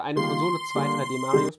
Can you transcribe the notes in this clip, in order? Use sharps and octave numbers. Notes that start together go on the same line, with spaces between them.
D#3 G3 A#3 F4 C6
D3 G3 A#3
C3 D#3 G3 D4 G4